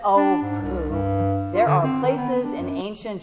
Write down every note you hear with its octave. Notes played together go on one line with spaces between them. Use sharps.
D4
G#2
C2
G2
F4
D3
C4
D#3
B3
D4
F#2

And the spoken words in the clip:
Oh, pooh. There are places in ancient